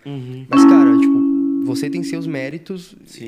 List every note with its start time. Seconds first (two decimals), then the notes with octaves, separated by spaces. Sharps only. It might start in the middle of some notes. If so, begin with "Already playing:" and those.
0.53 C#4 E4